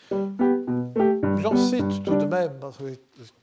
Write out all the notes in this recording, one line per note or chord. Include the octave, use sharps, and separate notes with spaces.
G3
B3 G4
B2
A3 G4
G2
G3 B3
G2
G3 D4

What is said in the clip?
J'en cite tout de même,